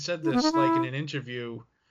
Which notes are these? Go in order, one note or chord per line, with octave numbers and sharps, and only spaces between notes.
E4
B3
D#4
E4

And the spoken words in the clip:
said this, like in an interview